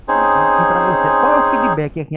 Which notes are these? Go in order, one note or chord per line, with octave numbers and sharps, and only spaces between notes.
C4 C#4 D#4 G#4 C5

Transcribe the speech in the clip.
Isso. Mas tem pra você. Qual é o feedback aqui?